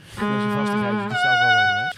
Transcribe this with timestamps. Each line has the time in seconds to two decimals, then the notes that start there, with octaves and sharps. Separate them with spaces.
0.18 G#3
1.13 F#5